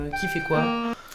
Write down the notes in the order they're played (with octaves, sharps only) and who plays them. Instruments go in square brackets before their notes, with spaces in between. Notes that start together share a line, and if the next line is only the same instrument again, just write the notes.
[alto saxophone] G5
[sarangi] A#3